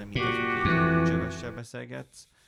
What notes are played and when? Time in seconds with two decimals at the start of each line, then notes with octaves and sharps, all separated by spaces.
0.15 A#2 F#4 G4 D6
0.65 F2 E3